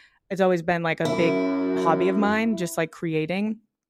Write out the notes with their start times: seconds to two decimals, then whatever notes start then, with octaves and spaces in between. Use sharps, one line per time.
1.05 F#2 E4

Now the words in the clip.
it's always been like a big hobby of mine, just like creating.